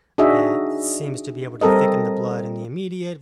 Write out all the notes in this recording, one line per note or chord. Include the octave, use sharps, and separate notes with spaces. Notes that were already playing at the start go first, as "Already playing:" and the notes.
D4 D#4 F#4 G#4 D#5 E5
G3 C4 A4 A#4 D#5